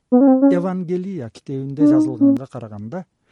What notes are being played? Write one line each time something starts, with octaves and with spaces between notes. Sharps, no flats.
B3
C#4
C4
C#4
D4
D#4
C#4